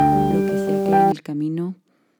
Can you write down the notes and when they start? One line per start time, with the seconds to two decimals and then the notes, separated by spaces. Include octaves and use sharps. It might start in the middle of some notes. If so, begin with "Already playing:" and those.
Already playing: D2 G5
0.12 G3
0.30 G3
0.49 G3
0.67 G3
0.86 G3
0.93 G5